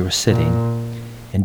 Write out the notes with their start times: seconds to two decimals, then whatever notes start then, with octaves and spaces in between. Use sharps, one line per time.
0.28 A#2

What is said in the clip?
were sitting. And